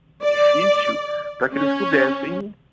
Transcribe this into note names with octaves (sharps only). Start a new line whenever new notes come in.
D5
C#4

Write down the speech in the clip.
difícil para que eles pudessem